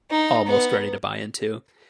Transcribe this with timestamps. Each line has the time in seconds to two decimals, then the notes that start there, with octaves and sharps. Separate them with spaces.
0.10 D#4
0.47 B3